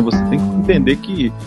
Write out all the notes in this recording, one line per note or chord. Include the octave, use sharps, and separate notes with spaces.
G2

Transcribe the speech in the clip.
você tem que entender que